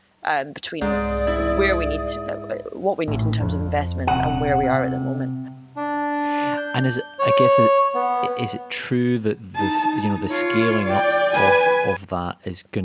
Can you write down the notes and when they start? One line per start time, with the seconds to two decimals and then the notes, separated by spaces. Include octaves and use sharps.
0.81 C2 G#2 D5 D#6
1.27 E4
3.08 A1 A2
3.41 F2
4.07 D#1 C3 F#5
4.63 C3
5.77 D4
6.57 G6
7.19 C#5
7.95 B3
9.55 D#4 A5
9.87 D#4
10.31 F4 C#5
10.85 D5 G5
11.32 B4 G#5